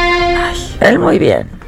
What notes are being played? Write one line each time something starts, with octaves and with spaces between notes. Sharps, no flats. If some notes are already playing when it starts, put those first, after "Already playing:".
Already playing: F4